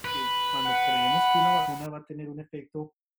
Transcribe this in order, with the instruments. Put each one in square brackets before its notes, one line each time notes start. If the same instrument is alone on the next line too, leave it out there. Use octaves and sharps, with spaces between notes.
[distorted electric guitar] B4
[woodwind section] F#5